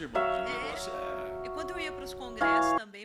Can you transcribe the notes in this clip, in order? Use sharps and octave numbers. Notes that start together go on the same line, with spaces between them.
F#3 E5 F5
E3 C#5 F5